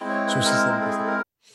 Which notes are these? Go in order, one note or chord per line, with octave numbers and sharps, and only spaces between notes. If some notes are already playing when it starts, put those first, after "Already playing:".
Already playing: G#3 C4 E4
C#5
B4
A#4
A#4
A4
G#4
A4
A#4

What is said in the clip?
C'est aussi simple que ça.